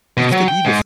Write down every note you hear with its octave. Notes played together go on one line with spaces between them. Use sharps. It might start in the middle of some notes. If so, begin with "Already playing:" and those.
B2
F#3
G5
G#2